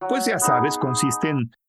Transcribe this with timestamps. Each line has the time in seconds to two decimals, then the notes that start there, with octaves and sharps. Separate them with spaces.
0.01 F#3
0.41 B3 D#4 G#4